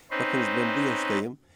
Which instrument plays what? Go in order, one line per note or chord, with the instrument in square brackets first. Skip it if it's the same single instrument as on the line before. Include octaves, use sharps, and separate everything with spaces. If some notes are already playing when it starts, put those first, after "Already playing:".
[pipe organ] C4 C#4 D#4 B4 C5